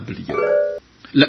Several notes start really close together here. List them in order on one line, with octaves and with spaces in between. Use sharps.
E5 G#4 B4 D5 C5